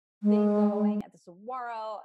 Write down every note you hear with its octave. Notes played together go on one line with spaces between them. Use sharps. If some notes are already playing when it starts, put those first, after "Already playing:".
G#3